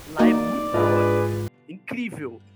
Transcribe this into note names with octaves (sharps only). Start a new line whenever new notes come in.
A#3 D#4 F#4 D5
G#2 D4 F4 G#4 B4 D#5